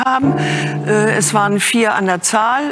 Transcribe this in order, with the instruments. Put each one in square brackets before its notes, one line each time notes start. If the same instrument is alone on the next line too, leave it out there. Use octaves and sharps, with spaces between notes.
[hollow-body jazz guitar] D3 D#3 G#3 F4 F#4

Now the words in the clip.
haben. Äh, es waren vier an der Zahl.